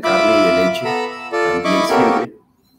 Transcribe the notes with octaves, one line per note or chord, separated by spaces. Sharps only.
F4 E5 B5 D6
B3 A4 A#5 B5 E6
E6
F4 A4 D5
E4 D#5 B5 C#6 D6
A#3 B3 C#4 G4 A4 A#4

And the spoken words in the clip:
carne y de leche también sirve.